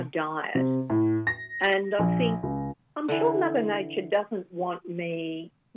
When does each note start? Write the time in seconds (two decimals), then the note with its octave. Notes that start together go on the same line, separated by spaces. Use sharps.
0.55 C3
0.90 A2
1.27 A#6
1.99 A#1
2.43 C#2
3.08 D3 E3